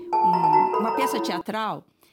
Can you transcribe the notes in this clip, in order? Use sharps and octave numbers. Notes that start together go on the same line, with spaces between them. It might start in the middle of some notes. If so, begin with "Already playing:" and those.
Already playing: F4
G#4 A5
F#4 A#5
A5
F#4 A#5
A4 B5
A#5
C#5
B5
E4